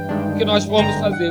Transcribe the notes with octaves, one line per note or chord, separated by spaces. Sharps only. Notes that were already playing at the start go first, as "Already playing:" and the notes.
Already playing: G5
G2 D#3 G#3 D4
G#1 G2 D3 G#3 A#5